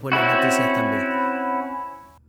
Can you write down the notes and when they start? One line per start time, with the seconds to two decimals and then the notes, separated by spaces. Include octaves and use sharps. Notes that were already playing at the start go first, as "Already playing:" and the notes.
0.12 C4 C#4 E4 F#4